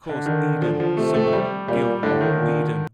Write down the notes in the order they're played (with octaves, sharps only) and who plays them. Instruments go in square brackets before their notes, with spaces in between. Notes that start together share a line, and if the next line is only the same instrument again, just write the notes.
[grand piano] D3
[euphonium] D3 [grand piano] D#3
[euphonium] D3 [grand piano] F3
[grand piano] F3
[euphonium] C3 [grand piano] A3
[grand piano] A3
G3
[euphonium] A#2 [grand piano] G3
[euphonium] A2 [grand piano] D3
[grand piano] D#3
[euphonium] A#2